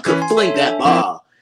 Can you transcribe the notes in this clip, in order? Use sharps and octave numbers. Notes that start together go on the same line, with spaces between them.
E3 C#4 B4
G#5 C6
A4 C#5 E5
D4 E5
F3 C4 E4 A#4 D6